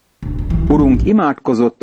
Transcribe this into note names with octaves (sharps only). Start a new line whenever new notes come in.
D1
F2
E3
G#3
G2
A#1